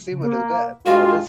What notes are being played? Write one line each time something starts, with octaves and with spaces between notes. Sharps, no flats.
A#3
G2 G#3 F4 F#4